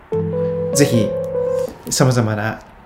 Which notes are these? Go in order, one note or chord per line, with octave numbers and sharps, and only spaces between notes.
G2 E3 G#3 A4
B4
C#5
C5
B4
C5